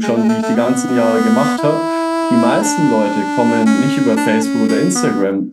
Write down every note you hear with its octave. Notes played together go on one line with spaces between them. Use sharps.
G#3
A3
G#3
A3
A3
B3
E4
D4
C#4
D4
C#4
C#4
B3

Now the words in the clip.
schon, die ich die ganzen Jahre gemacht habe, die meisten Leute kommen nicht über Facebook oder Instagram,